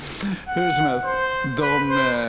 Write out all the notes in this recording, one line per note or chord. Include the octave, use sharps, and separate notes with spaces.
F#5
C5
B4
C5